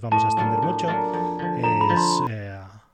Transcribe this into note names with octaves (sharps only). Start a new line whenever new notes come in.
A2 A5
F#3 A#3 D4 F4
A2
F#3 A#3 D4 F4
F2
D3 F3
F2 A#5
B5
D3 F3
C6